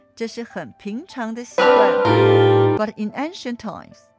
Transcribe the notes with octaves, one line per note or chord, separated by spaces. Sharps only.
G3 C4 D4 B4 F6
A2 G3 D#4 F4 G4 A4 A#4